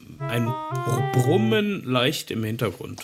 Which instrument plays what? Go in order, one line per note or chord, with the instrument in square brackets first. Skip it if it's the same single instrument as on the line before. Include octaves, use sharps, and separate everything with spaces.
[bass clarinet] C#3 [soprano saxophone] E4
[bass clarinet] C3 [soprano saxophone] D#4
[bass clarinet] C3 [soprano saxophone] F4
[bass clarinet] C3
[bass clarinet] C#3 [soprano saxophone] G4
[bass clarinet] B2
[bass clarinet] A#2 [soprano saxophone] G4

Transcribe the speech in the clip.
ein Brummen leicht im Hintergrund.